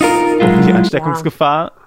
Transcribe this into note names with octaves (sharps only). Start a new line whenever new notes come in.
D#4 F4 A#4
F#3 G#3 E4 F4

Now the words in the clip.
um die Ansteckungsgefahr ja.